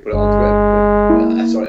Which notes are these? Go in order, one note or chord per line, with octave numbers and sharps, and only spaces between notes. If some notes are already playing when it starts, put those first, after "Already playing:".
G1 G#3
A#3 E4